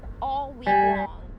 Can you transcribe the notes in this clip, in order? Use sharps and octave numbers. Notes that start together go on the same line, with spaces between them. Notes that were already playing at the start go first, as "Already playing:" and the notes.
G3 G#5